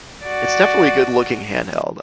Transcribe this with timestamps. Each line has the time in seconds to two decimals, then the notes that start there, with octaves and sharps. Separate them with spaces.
0.25 F#4 D5